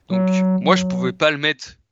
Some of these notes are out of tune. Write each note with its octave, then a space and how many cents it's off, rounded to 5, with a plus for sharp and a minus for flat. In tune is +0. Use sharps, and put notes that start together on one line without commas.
F#3 +15
F#3 -10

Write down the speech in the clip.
Donc moi, je pouvais pas le mettre.